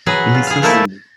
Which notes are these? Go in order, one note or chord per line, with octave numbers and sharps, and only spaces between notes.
F#3 F#4 G#4 B4
F4
G#4 F5
F3 A3 A#3 D#4 E4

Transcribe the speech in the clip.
wie hieß das, mhm.